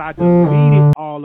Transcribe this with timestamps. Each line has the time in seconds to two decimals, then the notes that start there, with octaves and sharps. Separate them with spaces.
0.19 F3
0.47 D3